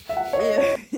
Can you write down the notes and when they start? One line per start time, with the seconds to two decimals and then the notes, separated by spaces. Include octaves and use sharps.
0.09 E5
0.17 F#5
0.33 C#5
0.39 D#5
0.58 C#5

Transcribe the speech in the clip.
Et euh,